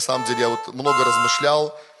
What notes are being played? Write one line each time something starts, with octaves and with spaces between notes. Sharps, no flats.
A4
F5 C6 E6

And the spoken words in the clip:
самом деле я вот много размышлял